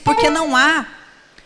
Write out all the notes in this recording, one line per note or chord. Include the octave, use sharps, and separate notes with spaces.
A4
A#4
E5